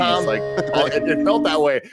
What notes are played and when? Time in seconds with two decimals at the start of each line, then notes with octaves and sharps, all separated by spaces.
0.06 C#2 C#3 D#5
0.98 B3 D4 D#4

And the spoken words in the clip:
Tom." like all- it, it felt that way.